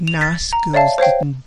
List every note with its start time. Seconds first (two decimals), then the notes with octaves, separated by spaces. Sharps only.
0.08 F7
0.21 A6 B6
0.53 A#5
0.73 C#5 D5 E5 F5 A5
0.98 C5 C#5 F5 G5